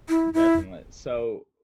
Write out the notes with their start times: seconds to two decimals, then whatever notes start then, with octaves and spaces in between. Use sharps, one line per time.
0.09 E4
0.34 E4